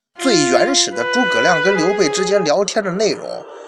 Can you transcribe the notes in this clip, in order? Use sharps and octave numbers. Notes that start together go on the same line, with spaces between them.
F4
B4
G#4